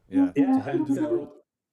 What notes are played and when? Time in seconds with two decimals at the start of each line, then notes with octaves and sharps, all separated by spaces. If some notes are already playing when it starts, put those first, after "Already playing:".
0.13 C#4
0.36 C#4
0.46 C4
0.73 F4
0.78 D#4
0.88 C#4
0.99 D#4
1.10 F4